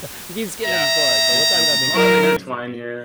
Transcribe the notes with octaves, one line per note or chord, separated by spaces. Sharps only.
E5 A#5
F#3 E4 A#4